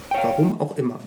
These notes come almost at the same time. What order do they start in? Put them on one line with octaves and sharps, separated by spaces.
G5 C#5 F5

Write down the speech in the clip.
Warum auch immer.